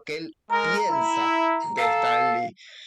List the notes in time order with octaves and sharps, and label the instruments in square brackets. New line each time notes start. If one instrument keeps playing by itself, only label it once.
[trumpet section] G#3 A#4 [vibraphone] A#5
[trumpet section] E4
[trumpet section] A4 [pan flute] F5